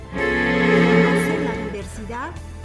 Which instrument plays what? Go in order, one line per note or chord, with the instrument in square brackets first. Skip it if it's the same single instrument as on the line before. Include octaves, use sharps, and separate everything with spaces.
[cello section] F3 B3 C#4 G#4 A4